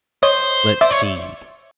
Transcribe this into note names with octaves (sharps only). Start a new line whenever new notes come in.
C5 C#5 D#5
C5 D5 E5
C#5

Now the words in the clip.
let's see.